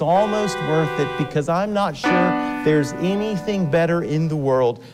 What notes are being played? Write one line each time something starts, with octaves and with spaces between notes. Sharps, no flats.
F#4 G4 B4 C5
B3 D4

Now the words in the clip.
almost worth it because I'm not sure there's anything better in the world